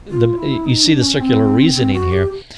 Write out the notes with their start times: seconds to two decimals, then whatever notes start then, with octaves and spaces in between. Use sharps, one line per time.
0.11 F4
0.38 E4
0.65 D#4
0.84 D4
1.02 C#4
1.20 C4
1.75 C4
1.93 F#4
2.12 G4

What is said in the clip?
The, you see the circular reasoning here,